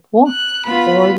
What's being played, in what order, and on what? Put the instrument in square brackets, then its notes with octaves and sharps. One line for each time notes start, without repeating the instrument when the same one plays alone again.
[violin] F#6
[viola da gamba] B3 F4 [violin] B5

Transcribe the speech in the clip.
på. Og